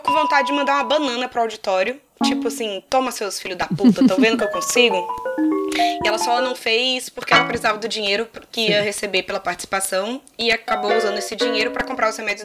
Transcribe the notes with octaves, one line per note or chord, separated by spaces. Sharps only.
B5
A#3 C#4
D#5
C#6
A#4
A5
B5
C5
D#4
G4
F5
F4
A5
C5
E3 C#4 F#5
F#5
F#4 B4 D5 F5
C#4 B4 C#5 D#5